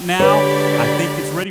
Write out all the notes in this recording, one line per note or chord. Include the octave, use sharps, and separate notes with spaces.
D3 G#3 G4 B4 C#5 D5 B5